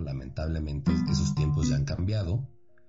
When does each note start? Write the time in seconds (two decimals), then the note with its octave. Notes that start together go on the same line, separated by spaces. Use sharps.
0.87 F3 G3 A3 B3
1.07 D3 G3
1.37 D3
1.63 B3